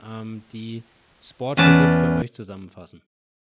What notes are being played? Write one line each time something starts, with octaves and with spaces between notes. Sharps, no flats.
E2 C#4 B4 D5 A5